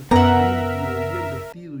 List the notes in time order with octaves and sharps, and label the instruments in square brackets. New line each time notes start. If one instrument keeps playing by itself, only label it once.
[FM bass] F#2 [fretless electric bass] B3 [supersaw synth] A#4 E5 [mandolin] F#5 A#5